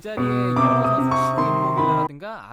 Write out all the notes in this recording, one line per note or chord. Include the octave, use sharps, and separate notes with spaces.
B2
C3 D6
D#6
C3
C#6
D#3 C6
D#3 B5